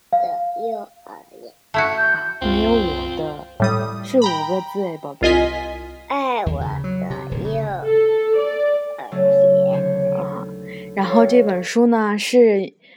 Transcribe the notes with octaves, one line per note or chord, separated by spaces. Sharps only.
F5
A3 E4 F#4
G6
C2 F#2 C4 F4
A2 G3 D#6
G5 A#5 B5
C2 F4 D#5 G#5 B6
D#2
C#3
F#3
C3
D1
C#3
A4
D5
C#3 F#3 A3 C#4 A4
D#2 D3 C5 C#5
F4 G4 A4 B4 C#5 F5